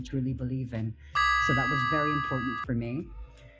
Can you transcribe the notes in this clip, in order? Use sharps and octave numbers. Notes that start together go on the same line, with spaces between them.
D6 D#6 G#6 B6